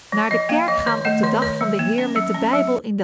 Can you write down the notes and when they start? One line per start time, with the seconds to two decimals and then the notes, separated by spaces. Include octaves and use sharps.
0.12 F3
0.31 F3 D#5
0.49 A#3 F5
0.68 F3 D#5
0.86 D#3 C#5
1.05 A3 D#5
1.23 D#3 C#5
1.42 D#3 C#5
1.61 F#3
1.79 A#3
1.98 C#4
2.16 F#3
2.34 C#4
2.53 F#3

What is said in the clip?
naar de kerk gaan op de dag van de Heer met de Bijbel in de